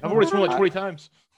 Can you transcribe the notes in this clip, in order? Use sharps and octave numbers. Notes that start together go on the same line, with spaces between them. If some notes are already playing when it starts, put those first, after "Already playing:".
G#3
D3
E4
G4
F4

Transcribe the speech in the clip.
I've already sworn like I- 20 times.